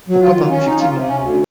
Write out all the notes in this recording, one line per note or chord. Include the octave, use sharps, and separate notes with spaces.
F#3
F4
D#3
C#4
D#4
F4
C3
C#4
D2